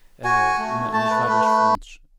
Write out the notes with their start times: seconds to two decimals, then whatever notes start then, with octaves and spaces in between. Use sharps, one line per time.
0.24 F#4 G#5
0.58 A3
0.92 A3 A5
1.10 B4
1.27 A3 B4
1.45 B4